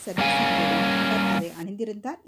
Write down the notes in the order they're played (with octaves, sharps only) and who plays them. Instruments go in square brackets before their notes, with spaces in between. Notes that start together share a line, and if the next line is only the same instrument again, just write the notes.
[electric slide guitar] G3 A#3 C#4 F5 G#5